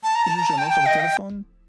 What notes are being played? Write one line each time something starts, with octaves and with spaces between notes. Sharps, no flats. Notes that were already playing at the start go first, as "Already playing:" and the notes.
A5
A#5
A5
A#5
A5
G5
A5
G5
D#5
G5